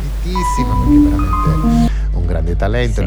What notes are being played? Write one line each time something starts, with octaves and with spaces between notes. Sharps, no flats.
B5
B3
B1
D4
B1
D#6
C6
D#3
A#3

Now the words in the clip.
fittissima perché è veramente un grande talento Sì.